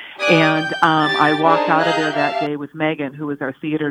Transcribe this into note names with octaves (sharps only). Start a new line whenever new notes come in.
G4 D5 G#5 D6 D#6 F#6
G5 G6
G4 A6
D4 D#4 G#4 A#4 C5 A5
G#4 D#5 F5 A#5 F#6 G6
G4 E5 F5 A5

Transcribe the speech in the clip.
And um, I walked out of there that day with Megan, who was our theater